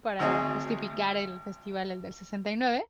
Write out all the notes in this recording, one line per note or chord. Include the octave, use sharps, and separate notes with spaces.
G#1 D2 C4 F#4 G#4 D#5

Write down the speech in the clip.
Para justificar el festival, el del 69.